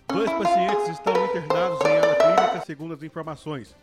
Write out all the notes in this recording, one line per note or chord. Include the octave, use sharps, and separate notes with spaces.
C#4
E4
F4
G#4
A#4
B4
C5
C#5
D5
D5
E5
F#5